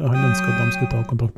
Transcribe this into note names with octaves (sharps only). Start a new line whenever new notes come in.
F#3 G5 D#6